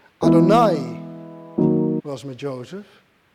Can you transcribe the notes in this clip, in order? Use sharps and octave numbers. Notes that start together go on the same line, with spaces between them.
E3 G#3 B3 E4
D#3 F#3 A#3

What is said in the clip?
Adonai was met Jozef.